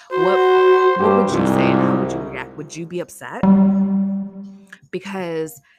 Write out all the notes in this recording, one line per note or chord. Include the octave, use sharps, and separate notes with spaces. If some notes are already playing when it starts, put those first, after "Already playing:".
F#4 C5
G2 G4
C2 G#2 F4
G3